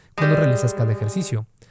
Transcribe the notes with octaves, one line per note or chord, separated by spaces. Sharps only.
G3 G#3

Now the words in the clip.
cuando realizas cada ejercicio.